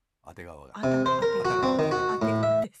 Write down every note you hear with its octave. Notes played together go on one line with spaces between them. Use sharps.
C3
C5
A#4
F#4
C4
D#3
F#4
A2
E5